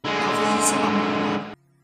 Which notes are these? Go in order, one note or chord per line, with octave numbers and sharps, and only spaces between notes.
D3 G#3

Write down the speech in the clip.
脑子一下懵了。